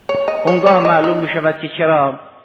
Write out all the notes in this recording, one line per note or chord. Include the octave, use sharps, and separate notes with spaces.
C#5
D#5
C#5
C#5
D#5
D#4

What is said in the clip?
اونگاه معلوم می شود که چرا